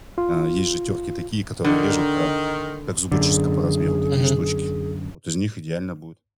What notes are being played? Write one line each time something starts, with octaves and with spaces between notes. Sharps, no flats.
F4
D3 D#3
F#2 D3 G#4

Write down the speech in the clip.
А, есть же терки такие, которые режут прям как зубочистка по размеру, такие uh штучки. Вот из них идеально будет.